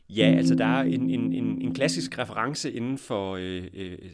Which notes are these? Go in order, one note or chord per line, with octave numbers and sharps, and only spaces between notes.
E3 C4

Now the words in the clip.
Ja, altså der er en, en, en, en klassisk reference inden for øh, øh